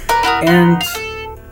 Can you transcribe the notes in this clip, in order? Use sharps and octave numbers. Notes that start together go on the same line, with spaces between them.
A#4 B4 D5
E4 F#4 A#4 D#6
B3 D#4 C6
F5
A4